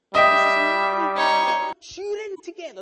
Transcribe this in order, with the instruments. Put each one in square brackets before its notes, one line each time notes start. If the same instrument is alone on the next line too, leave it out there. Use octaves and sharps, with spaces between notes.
[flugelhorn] G3 [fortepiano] D#5 G5 [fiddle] E5
[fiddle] D#4 C#5